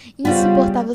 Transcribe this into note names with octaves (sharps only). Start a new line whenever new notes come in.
C#3 G3 B3 F4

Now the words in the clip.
insuportável.